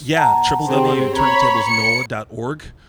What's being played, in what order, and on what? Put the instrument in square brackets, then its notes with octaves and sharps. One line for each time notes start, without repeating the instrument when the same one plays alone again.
[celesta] F#5 A5 A#5
[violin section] C4 [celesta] G4 G#4
[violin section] C#5 B5 [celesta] A#5
[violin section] C#7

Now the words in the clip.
Yeah, Yeah, send money. www.turningtablesnola.org.